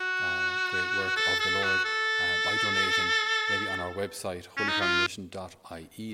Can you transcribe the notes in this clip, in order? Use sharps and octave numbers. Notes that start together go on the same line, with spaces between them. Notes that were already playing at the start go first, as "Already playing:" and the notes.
Already playing: F#4
A4
A4
F#4
A4
C#4
D#4
F4